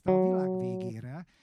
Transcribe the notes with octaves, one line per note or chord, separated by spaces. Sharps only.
F#3